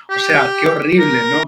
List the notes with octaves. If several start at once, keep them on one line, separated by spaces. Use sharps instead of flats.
G4
A#4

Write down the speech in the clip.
O sea, qué horrible, ¿no?